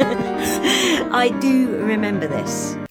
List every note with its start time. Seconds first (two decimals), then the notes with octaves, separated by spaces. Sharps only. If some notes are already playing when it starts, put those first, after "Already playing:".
0.01 G3 G#4
0.14 G4
0.18 A#3
0.26 F#4
0.34 D#4 G4
0.50 G3 F4
0.66 G3 C4
0.83 A#3 C4
0.99 D#4 E4
1.16 G3 D4
1.32 G3 C#4
1.48 A#3 C#4
1.64 C#4 D#4
1.81 G3 C4
1.97 G#2 C4
2.13 D#3 C#4
2.30 G3 F4
2.46 A#3 D#4
2.62 D4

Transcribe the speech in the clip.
I do remember this.